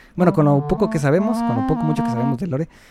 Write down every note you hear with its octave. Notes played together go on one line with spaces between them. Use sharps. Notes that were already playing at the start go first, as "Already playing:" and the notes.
G3
G3
D3
A3
A3
A#3
C4
A#3
A#3
A#3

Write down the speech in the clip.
Bueno, con lo poco que sabemos, con lo poco mucho que sabemos de Lore,